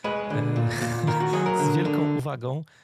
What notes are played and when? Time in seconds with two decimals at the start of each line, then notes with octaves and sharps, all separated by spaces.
0.04 G#3 B4
0.30 D3
0.56 A#2
0.82 A#2
1.07 D#3 A#4
1.20 F#4
1.33 F#3 G#4
1.46 A#4
1.59 D3
1.85 D3